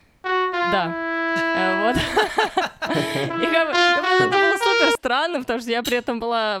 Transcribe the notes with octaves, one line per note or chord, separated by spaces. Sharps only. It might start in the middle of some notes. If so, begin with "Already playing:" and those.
F#4
F4
E4
E4
E4
F4
F#4
G4
A#4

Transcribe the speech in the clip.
Да. Э, Вот. И как бы, ну просто это было супер странно, потому что я при этом была